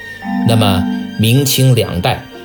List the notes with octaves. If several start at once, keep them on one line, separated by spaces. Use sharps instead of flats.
G3 A3 B3 F5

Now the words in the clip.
那么，明清两代